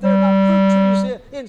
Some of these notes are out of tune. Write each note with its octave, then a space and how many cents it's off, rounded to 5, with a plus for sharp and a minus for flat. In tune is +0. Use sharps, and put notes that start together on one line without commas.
G3 -15